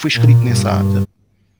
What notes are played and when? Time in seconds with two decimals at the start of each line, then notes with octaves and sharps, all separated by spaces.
0.14 A#2
0.47 G2